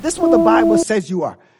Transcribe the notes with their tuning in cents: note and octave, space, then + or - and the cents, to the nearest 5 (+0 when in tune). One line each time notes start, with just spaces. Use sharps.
E4 +10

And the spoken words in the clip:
This is what the Bible says you are.